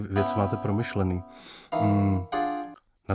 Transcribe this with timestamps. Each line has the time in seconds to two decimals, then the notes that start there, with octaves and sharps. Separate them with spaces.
0.16 B3 C#4 E4 G5
1.72 D#3 E3 F5
2.32 D4 F4 G#4 D5 F#5 G5